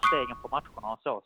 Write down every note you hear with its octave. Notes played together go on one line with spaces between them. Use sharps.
C#6 D#6 F#6 C7 D7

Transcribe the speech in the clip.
stegen på matcherna och så.